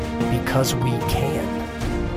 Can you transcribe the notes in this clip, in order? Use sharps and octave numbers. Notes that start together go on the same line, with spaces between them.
C2 A#2 F3 A#3
C4
C4
D#2 D3 F3 D#4
G4
A#4
G#4
F2 D#3 G3 A#4
G#4
G4
G3 D#4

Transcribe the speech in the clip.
because we can.